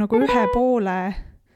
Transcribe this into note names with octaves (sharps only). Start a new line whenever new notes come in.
A4
G#4
B4